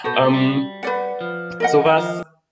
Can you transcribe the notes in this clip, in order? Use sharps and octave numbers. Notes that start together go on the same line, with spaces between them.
B3 F#4 A4 C5
A#3
A3
G3
B4 D5 F#5
F3
A#4 D#5 F#5
F3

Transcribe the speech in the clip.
Ähm, sowas